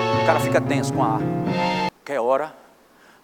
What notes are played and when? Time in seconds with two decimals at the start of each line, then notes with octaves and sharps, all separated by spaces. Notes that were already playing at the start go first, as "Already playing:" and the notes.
Already playing: A#2 F#4 A4 C#5
0.13 A#2
0.40 C3
0.66 C#3
0.93 D#3
1.20 F3
1.47 F#3 C4 D#4 A#4 F5 A5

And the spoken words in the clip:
o cara fica tenso com a arma. Quer hora?